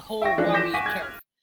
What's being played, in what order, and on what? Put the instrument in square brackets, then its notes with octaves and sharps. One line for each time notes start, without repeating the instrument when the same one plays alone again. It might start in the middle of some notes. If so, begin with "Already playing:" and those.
[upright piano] E5 G5 C#6 A#6
E3 F3 D4 A4 F5 F#6
D6 G6 A#6 B6 E7
F#5 G#5 C#6 D6 B6 D#7
F#6 G#6
F6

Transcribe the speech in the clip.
whole warrior turf,